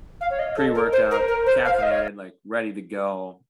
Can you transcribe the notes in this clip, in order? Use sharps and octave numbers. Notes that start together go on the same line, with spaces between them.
F5
C#5
D#5
A4
A#4
C5
A#4
A#4
C5
F5
F5
D#5
C#5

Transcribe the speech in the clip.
pre workout, caffeinated, like ready to go.